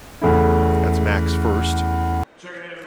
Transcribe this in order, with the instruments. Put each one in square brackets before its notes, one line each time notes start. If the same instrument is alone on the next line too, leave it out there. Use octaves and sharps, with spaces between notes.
[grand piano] E2 C#3 E3 A3 E4